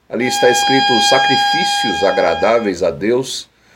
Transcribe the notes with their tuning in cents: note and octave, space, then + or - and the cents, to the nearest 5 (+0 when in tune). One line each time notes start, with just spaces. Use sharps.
G#5 -40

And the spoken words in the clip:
Ali está escrito: sacrifícios agradáveis a Deus